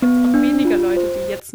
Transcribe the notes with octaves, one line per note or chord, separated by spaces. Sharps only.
B3
D4
F4
C5